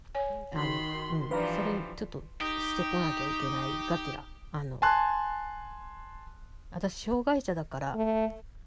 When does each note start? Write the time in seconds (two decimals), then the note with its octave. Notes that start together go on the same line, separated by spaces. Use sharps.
0.15 C#5 G#5
0.56 D#3 F#4 B5 C6
1.31 E3 F3 G3 D4 B4 F5 A#5
2.41 D#4 G4
4.82 G#5 A5 C6 F#6
7.95 A3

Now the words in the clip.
あのうん。それちょっとしてこなきゃいけないがてらあの私障害者だから